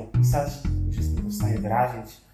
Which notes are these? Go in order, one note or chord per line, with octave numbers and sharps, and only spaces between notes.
B2
D#3
C#3
F1
D#2
G#3
G#2
G3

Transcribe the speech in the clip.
opisać, niż jestem w stanie wyrazić,